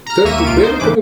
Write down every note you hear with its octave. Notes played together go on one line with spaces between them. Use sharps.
A#5 F6
D#2 A#3 E5 C#6 D#7
C#2 F4 D7
D#4 C5
G2 C#3 E3 B4 D6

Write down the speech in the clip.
tanto Ben como